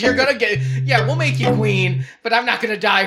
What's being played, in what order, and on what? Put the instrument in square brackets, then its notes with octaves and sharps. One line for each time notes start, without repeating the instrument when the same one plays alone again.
[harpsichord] F#2
[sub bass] C3
[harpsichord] A4 D5
C#2 B3 G4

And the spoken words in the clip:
You're going to get, yeah, we'll make you queen, but I'm not going to die